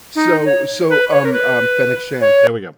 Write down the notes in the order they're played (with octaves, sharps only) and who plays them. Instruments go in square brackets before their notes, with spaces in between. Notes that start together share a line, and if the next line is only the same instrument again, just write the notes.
[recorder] D#4
C#5
B4
C#5
A#4
B4
C#5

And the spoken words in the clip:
So so um um Fennec Shand. There we go.